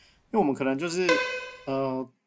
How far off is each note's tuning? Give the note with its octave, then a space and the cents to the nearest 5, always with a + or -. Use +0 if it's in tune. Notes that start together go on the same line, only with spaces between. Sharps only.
B4 +35